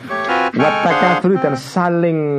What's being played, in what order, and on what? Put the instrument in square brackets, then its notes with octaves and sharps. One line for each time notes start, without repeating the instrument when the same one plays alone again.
[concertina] A3 G4 C#5 C#6
C4 F4 F#4 B4 G#5 F6
G#3 A4 G5 G#5 C#6 F6
D4 G#4 C5 F5 F#5 C6
C4